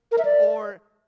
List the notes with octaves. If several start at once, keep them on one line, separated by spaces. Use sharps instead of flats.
A#4
E5
D5